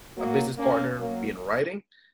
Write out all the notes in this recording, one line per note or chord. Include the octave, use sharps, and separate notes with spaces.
F#3 A#3
A#3 C#4
F#3 A#3